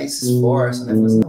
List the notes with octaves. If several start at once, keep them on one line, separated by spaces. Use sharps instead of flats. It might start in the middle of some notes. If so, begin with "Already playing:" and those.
B2
A2